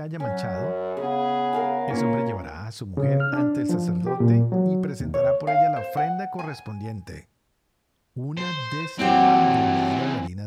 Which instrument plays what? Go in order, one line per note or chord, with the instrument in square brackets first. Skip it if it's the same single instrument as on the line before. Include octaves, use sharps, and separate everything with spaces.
[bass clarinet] F#3 [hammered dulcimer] C#4
[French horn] F#2
[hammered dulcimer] C#3 [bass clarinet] B3 [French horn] G#4
[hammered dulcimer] A#4 F5 G#5
[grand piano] A#3 C#4 [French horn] F4
[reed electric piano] C#3
F6
D4
F3
G4
A#2
F#3
D#2
C#5
[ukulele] F5
C5
F#5
G#5
[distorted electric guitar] C5
[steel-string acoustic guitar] F#2 F#4 G4 [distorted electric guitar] E3 C4